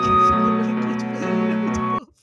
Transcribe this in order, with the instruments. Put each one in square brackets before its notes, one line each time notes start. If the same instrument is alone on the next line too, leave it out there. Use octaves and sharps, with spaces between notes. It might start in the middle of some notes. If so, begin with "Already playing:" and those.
Already playing: [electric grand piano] B2 F#3 A3 [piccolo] D#6
[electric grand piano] F#3 A3
B2
F#3 A3
[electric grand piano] B2 [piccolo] C#6